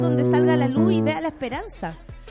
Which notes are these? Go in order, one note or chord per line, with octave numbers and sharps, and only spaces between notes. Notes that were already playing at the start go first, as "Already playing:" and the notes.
Already playing: B2
A2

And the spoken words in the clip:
donde salga la luz y vea la esperanza